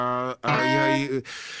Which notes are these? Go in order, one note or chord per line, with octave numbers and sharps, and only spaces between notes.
D3
A3
D#4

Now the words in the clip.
a ja